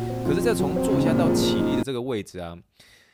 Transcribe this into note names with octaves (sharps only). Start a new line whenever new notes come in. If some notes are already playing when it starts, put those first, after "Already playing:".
Already playing: A#2 F#4
C4
F2 F4
F4
F#3
C4
F#2
G#2 C#3
A#2 C4
C3
C#3 F3
F3
D#4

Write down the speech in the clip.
可是，在从坐下到起立的这个位置啊，